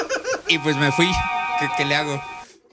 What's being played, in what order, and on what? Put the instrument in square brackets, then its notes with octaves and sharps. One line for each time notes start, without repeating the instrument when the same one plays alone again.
[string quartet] F#5 G5 A#5 D6 D#6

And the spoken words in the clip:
Y pues me fui. ¿Qué, qué le hago?